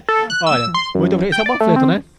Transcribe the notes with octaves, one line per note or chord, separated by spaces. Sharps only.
A4
F#6
E6
C6
F#2
G5
D5
A3
C4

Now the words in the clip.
Olha, muito obrigado. Esse é o panfleto, né?